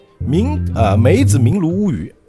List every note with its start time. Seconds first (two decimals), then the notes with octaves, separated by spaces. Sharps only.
0.21 F2
0.74 G2
0.81 F2
0.88 G2
1.18 G2
1.27 A2